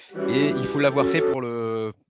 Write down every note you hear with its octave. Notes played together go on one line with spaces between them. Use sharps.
E3 G3 C#4 F#4
G4
F#3 C#4 A4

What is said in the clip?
et il faut l'avoir fait pour le